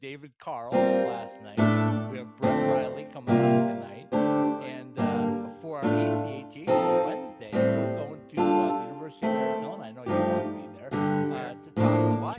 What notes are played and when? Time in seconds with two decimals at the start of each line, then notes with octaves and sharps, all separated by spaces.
0.72 G3 C4 F4 A#4
1.57 A2 A3 D4 A4
2.42 F2 D3 A3 C4
3.27 C3 G3 A#3 F4
4.12 D3 A3 D4 G4 C5
4.97 G2 D3 G3 A#3
5.82 A2 A3 D4 F4
6.67 F3 C4 D#4 A4
7.52 A2 G3 C4
8.37 G3 D4 F4 A4
9.22 D#3 A3 C4
10.06 G2 F3 A3 D#4 G4
10.91 G2 D3 G3
11.77 A2 F3 A#3 D4